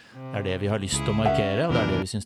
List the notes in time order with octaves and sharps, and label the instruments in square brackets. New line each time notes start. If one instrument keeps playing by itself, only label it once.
[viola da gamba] C3
[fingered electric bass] C#2 [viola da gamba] E4 G#4
[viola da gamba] C#4 [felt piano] E5 F#5
[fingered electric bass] D#2 B2 F3 [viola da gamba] E3 D4 A#4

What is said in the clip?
Det er det vi har lyst til å markere, og det er det vi syns